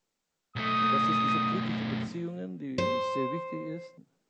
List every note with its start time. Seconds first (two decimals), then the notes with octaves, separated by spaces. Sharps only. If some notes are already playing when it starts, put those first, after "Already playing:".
0.56 B1 A3 D#6
2.78 C5